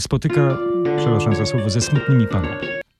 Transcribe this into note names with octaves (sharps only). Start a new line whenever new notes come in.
F4
D5
D3
D5
C#5
D5
C5
A#4
D4
C#5
C#5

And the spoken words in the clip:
spotyka, przepraszam za słowo, ze smutnymi panami?